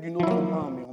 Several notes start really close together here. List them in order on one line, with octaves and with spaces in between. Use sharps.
F3 E4 F#3 A#3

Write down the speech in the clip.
d'une autre main, mais on